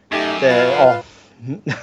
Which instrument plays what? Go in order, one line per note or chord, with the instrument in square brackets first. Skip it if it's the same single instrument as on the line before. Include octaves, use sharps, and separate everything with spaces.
[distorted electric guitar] F#2 [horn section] A3 D#4 G4
[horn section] F4 B4 F5